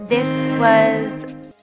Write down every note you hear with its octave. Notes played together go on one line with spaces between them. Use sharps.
D#3 C4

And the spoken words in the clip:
This was